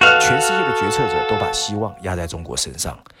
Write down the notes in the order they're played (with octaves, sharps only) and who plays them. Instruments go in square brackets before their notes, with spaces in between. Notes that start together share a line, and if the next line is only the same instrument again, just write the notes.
[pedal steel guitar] F#4 F5 [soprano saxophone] A4 [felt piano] B4 F6 F#6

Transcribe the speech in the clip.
全世界的决策者都把希望压在中国身上，